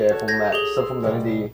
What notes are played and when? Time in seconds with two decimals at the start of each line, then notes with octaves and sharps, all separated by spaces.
0.11 F#4 A4 C#5
0.28 G6 G#6 A#6
0.52 G4 G#4 G7
0.76 C6 E6
1.03 B2 G3 G#3